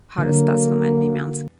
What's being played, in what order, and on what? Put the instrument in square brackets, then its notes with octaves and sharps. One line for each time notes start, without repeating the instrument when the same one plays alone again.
[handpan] D3 [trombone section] F#3 A#3